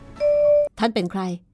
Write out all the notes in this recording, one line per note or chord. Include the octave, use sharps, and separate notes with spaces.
D5